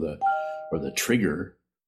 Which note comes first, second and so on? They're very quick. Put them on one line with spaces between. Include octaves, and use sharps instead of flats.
G5 F6 D#5